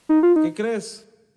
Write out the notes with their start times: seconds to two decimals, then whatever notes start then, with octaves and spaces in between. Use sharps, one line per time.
0.09 D#4
0.23 F4
0.36 D#4